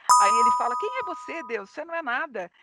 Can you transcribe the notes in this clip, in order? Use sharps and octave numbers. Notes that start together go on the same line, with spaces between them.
B5 D#6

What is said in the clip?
aí ele fala: Quem é você, Deus? Você não é nada.